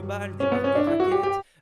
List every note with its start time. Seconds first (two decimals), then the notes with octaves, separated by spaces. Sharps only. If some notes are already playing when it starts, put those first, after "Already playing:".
Already playing: G2 F#3
0.40 C#4
0.52 B3
0.64 C#4
0.75 D4
0.87 E4
1.00 F#4
1.12 G4
1.23 G4